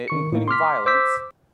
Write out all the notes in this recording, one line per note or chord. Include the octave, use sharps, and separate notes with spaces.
D#3 C#6 C#7
A2 A#3
C6 D6 F6 B6
C5 D6 E6 G6 B6